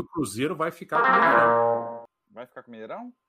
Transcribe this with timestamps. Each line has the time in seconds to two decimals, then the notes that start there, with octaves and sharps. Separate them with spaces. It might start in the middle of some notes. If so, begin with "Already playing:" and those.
0.95 A#3
1.04 C4
1.13 A#3
1.22 E3
1.31 A#2